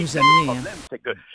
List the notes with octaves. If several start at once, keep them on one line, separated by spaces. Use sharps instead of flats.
C6